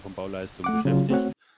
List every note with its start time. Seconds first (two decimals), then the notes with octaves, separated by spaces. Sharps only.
0.64 A3 F#5 D6
0.85 C#3 F#3 F4
1.09 A3 C4 F#4 C#5 F#5